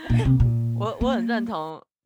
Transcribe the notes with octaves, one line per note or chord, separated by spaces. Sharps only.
A#2
C3
A#2
A#3